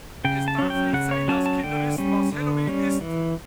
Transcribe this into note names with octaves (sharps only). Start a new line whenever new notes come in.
C#3 G5
A5
F#3 C#4
G5
C#3 F#5
C#5
F#3 C#4 A5
A5
D3 G5
G3 C#4
D3
G3 C#4
E3